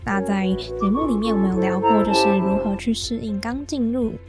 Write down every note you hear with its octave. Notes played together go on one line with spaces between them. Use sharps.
C#4 F#4 A#4 C#5
F#4 B4
F#4 B4
D6
C#4 F4 A4 C#6
C#4 F4 A4 C#6
E4 A4 C5
E4 A4 C5 A#5
C#4 E4 G4 C5 A5
C#4 E4 G4 C5